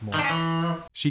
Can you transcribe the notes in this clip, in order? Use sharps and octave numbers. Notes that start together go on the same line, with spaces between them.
D#3
D4
C#4
E3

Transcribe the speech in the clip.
more. She